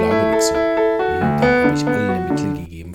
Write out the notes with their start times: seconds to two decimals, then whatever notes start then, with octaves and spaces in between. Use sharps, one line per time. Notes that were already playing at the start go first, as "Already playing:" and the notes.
Already playing: A3
0.11 E4
0.33 A4
0.55 E4
0.77 A4
0.99 F#4
1.21 D2
1.42 B3
1.64 D3
1.87 B3
2.09 F#4
2.30 D3